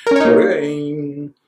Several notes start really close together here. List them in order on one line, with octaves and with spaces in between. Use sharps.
A#4 C#4 C#5 D#4 A#3